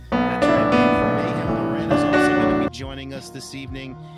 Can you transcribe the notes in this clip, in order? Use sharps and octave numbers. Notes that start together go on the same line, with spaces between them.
B1 B3
D4
E4
A2 E3 D4
B3
B1
A2 E3
A1 D4
D4 F#4
A2 F#3